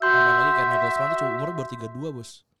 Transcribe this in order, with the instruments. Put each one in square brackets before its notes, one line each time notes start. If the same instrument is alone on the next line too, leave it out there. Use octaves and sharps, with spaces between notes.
[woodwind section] F#4 E5 [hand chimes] C6 G6